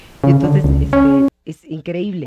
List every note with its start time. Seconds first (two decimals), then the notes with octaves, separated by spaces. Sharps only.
0.24 C#3
0.44 D3
0.64 C#2
0.93 C#4